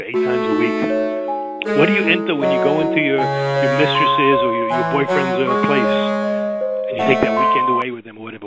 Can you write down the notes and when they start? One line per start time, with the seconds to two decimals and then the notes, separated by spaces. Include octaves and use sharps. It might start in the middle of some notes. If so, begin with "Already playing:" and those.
0.13 A3 F#4
0.52 D#4
0.90 C#5
1.28 G#5
1.65 G#3 A4
2.04 E4
2.42 F#3 D#5
2.80 E4
3.18 C#3 G#5
3.56 C#5
3.95 C6
4.33 C#5
4.70 E3 G#5
5.08 F#3 C#5
5.47 G#3 C#6
5.84 C#5
6.23 D#5
6.61 C5
6.99 A3 F#5
7.37 C6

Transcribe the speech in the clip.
or eight times a week? What do you enter when you go into your, your mistress's or your, your boyfriend's uh, place and you take that weekend away with them or whatever?